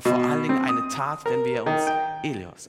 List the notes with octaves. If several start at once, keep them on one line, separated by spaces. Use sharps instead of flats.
B2
C4
D#6
A#4
D#3
G5